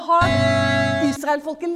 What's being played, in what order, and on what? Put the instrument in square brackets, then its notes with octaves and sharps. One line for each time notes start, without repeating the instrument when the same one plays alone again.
[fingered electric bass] G2 B2 [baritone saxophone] C#4 [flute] E5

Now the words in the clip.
har israelfolket